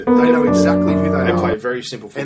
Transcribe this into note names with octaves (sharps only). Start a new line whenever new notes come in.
A#3 B3
F#2 D4
F#2
F3